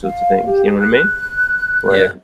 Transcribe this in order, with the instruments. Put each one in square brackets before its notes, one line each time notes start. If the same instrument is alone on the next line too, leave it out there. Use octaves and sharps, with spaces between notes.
[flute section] F5
G4
G#4
F#6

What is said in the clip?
sorts of things. You know what I mean? Like, Yeah.